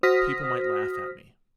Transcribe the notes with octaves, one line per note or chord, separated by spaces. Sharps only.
F#4 C5 D#6 F6 A#6 B6